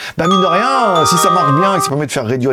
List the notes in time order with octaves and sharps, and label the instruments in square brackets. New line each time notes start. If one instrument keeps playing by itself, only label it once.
[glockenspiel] D#6
[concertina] G4 [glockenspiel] D6
[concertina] F5
A#4
[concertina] G4 [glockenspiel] D#6
[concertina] D#5 [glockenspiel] D6
[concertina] C5
G4